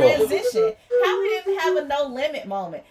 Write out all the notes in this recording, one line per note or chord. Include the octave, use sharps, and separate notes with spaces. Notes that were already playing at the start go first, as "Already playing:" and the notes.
A4
G4
B4
A4
B4
F#4
G4
A4
G4
F#4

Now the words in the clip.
transition. How we didn't have a no limit moment.